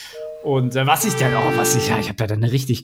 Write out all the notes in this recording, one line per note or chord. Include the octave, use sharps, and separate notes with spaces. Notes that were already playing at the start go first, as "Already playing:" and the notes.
A#4 D#5
C3 B3 G4 A4
F#3 D4 F4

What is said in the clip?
Und äh, was ich dann, oh, was ich, ja, ich habe da dann eine richtig